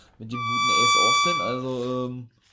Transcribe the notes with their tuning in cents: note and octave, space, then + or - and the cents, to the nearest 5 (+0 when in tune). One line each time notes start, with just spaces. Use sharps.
D6 -25